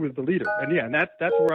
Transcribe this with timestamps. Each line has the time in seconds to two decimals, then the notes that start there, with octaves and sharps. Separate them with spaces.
0.45 D#5 G#5 D#6 F#6
1.30 A#4 C#5 G#5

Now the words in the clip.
was the leader. And yeah, and that that's where